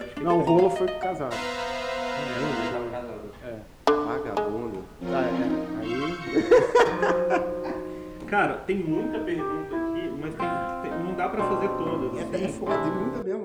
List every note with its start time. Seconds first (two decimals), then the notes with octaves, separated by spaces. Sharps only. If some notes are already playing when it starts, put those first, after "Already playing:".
0.01 D5
0.17 D4
0.30 A4
0.47 A#5
0.59 F5
0.76 D#5
0.88 D#5
1.03 F#5
1.31 B3 B4 C5 E5 F5 A#5
3.87 D3
4.37 G#3
4.98 F3 C4 C#4 F4 A#4
5.40 D#4
5.79 F5 C6 C#6 E6 F6 G6
6.18 F4 A#6 C#7
6.85 F3 F#3 D#4
8.87 D#4
9.38 G4
9.72 E4
10.40 C4 F4
10.91 D#4
11.39 B2 C4 D4
11.86 A2
12.66 C3 E3 D4 E4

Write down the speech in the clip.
acho que Não, o tá- rolo foi casado. É É, mesmo? ele tava casado. É. Vagabunda. Ah, é. Aí. Cara, tem muita pergunta aqui, mas tem, tem- não dá pra fazer todas. É, assim. é foda, tem muita mesmo,